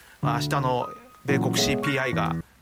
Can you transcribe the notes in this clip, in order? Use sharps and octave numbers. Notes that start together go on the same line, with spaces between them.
D2
D#6
A#2 C#3 E3 F#3
G#3 B3 G#4 C#5 E5
C#6 F6 F#6 A#6
E2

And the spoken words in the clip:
まあ明日の 米国 CPI が